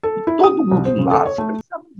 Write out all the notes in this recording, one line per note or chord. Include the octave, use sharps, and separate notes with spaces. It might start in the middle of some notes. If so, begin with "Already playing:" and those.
A4
E4
D#6
C2
C5
C#3
A4
C#5
A3